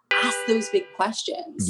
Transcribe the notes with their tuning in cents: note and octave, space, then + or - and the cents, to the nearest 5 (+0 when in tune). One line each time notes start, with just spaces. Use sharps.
G4 +30 B4 +0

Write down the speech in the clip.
ask those big questions.